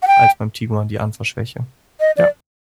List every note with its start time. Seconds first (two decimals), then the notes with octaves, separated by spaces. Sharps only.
0.02 F#5
0.07 G5
2.00 D#5
2.17 D5